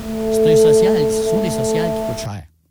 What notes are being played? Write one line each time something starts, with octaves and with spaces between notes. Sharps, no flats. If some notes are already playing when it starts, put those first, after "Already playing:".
Already playing: A3
A3